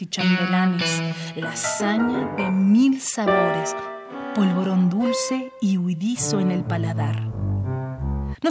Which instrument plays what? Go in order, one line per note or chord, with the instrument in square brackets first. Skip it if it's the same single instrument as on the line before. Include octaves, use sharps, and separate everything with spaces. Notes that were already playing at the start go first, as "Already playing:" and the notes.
[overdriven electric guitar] F#3
E3 B4
[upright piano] A#2 F#6 F#7
D#5 E5 A5 E6 F6 B6
G#3 E4
E2 G#2 A#4 A#5 F6
G2 D3 D#3 G#3 B3
D#1 C5 A#5 D7
[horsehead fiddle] A#3 E5 [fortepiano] G4 D5
[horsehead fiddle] B3 C#4
C5
[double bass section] D3
A2
A2
G1
C3
C#2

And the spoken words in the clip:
y chambelanes, lasaña de mil sabores, polvorón dulce y huidizo en el paladar. No